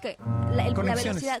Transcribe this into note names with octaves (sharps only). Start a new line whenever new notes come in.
F#2 A#2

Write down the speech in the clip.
que la, velocidad,